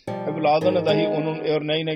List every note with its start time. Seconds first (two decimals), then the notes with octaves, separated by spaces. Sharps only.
0.07 B2 F3 G3
0.61 G#2 D#3
0.88 D#3 G#3 B3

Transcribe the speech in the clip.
evladına dahi onun örneğine